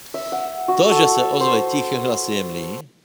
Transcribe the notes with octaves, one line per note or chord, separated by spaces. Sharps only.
E5
F#5
F#4
A4
C5